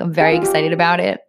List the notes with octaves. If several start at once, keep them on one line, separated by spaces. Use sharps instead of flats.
G#4
F4
G4